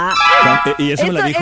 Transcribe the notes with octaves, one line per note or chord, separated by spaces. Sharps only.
F5 G#5 B5 D6 E6